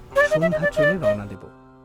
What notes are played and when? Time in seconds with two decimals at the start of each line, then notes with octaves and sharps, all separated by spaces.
0.16 C#5
0.21 D5
0.31 D#5
0.41 E5
0.51 D#5
0.62 D5
0.76 D#5
0.83 D5
1.04 D#5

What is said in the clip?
সন্ধ্যা ট্রেনে রওনা দেব।